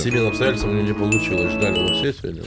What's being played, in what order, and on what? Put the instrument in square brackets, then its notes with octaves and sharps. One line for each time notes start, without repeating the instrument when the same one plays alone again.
[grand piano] A2 [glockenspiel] D#7
[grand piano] D#4
G#3
A2
A2
D#4
[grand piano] E3 [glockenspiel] E7
[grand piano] C#4
[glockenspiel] E7
[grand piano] A3
[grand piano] G#4 [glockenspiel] E7
[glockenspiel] F#7
[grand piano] E3
[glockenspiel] F#7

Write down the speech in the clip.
семейным обстоятельствам у него не получилось. Ждали его все сегодня.